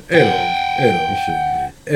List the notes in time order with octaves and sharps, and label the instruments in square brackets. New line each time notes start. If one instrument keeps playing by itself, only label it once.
[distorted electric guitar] F#5 G5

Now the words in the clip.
At all, at all, You shouldn't be.